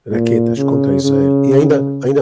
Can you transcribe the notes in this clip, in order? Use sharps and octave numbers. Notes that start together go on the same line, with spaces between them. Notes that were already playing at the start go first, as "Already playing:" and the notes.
A#2
C#3
C#3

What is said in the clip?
raquetas contra Israel, e ainda, ainda